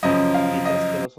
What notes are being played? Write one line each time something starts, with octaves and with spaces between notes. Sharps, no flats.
F#2 C#3 F3 D#5
F5
D#5